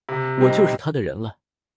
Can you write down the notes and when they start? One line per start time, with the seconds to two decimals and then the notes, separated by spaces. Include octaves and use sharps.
0.09 C3
0.38 G3 C4 D#4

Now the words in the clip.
我就是他的人了。